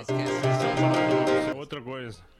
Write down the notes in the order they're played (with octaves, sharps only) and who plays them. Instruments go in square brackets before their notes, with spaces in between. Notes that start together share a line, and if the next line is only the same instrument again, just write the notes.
[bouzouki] C3 [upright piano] D4
[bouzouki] F3 A#3
C3
F3 A#3
[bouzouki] C3 [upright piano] D#4
[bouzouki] F3 A#3
C3
F3 A#3